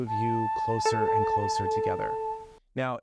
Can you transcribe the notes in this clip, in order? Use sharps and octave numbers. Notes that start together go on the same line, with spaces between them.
A5
A4